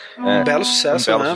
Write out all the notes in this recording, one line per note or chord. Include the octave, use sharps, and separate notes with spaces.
B3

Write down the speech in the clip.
É, um belo sucesso, um belo né?